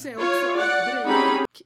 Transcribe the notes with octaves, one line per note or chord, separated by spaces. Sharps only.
F4 C#5
D5 F#5
C4 C#4 D#4 G4 G#4 B5